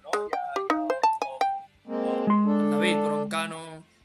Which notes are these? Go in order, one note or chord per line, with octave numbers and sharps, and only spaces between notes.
G#3
G5
G4
D#4
C5
A5
G#5
G5
G#3 A#3 C4
G#3 C6
D4 A4